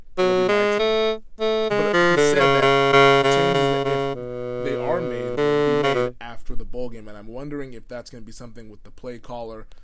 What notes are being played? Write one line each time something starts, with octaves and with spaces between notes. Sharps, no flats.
F#3
G#3
A3
A3
G#3
F3
D3
D3
C#3
C#3
C#3
C#3
C#3
C#3
B2
D3
C#3
B2